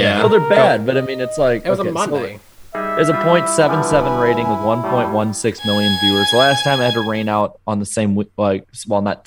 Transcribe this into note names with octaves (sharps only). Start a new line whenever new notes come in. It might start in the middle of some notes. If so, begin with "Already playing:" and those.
A#4
D#5
G3 D#4 G#4 E5
G3 E4 F4
D3 F3 G3 B4 G#5
A2 G3
G#5 G#6